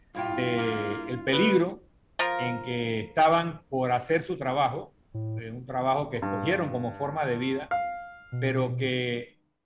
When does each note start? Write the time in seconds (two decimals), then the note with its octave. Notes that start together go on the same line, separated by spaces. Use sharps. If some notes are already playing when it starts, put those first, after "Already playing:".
0.15 G2 E4 F4 G4
0.58 A#3
1.32 B2 B4
2.19 F3 F4 A#4
5.14 A2
6.22 G2
7.71 F5
8.32 B2